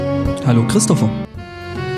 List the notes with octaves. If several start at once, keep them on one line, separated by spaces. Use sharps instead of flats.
F#2
C3 D#3 A3
G3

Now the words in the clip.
Hallo Christopher.